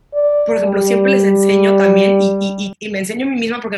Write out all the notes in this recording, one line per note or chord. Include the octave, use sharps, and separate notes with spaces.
D5
G3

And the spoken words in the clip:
por ejemplo, siempre les enseño también y, y, y me enseño a mí misma porque